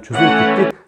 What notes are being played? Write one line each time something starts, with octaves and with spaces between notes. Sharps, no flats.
E3 A3 C#4 F#5